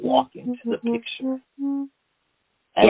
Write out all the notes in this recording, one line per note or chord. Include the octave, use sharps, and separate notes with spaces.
B3
C4
B3
A#3
A#3
C4
C#4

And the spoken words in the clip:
walk into the picture and